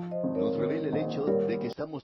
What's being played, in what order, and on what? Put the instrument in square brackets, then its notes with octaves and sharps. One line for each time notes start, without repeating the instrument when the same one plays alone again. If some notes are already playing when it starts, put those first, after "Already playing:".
Already playing: [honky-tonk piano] F3
[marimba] C5 D#5
[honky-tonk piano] G#1
[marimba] A#4 C#5
[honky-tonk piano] D#3 [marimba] A#4 C#5
[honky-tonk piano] A#1 [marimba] C5 D#5
[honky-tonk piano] G3 [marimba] A#4 C#5